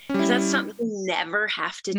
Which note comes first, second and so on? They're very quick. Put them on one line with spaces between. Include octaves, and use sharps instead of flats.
C#4 G3 E4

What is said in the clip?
because that's something you never have to Hmm.